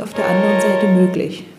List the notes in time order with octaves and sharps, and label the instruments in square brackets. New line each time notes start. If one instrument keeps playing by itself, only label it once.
[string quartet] F4 A4 A#4 C#5 D#5